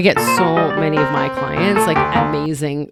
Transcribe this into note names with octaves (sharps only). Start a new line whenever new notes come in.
A#2 A4
C5
F#4 A#4
G3 D#5
D5
G3
C4 A#4
C4
C4
A#2
A3 A4
D2 G4
D2 A#3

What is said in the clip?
get so many of my clients like amazing